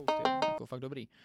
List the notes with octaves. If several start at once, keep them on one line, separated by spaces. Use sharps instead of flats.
D#4
C4
D#4